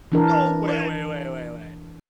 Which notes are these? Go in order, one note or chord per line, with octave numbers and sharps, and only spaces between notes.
E3 D4 A#4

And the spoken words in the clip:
No way. wait, wait, wait, wait. Wait.